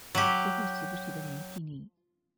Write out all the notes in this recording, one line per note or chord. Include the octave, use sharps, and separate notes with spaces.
F#3 G4